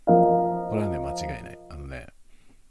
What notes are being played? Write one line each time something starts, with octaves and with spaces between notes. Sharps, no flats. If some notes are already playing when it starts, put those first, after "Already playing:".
F3 A#4 D#5 F5